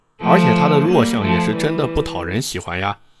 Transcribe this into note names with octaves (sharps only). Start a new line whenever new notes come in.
F3 A3
G3 A#3
F3 A3
E3 G3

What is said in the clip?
而且它的弱项也是真的不讨人喜欢呀。